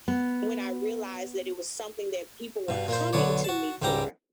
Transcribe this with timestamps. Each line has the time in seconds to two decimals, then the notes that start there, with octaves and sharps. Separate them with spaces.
0.08 B3
2.69 G2 B2
2.88 A#2 C5
3.13 B1 D3 B3 C#5 D5
3.44 F#4 A5
3.82 C#2 G#2 G3 G5 A#5 D6